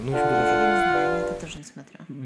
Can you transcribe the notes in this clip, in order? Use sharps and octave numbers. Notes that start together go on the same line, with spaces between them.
D3 F4 F#5
G2